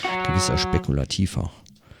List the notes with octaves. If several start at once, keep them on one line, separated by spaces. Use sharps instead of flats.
F#3 F#4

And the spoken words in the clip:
gewisser spekulativer,